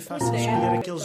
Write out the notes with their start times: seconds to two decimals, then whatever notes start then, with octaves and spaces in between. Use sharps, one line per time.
0.21 A#2 A#5
0.39 A#3
0.48 A5
0.55 A#2 G5
0.63 A5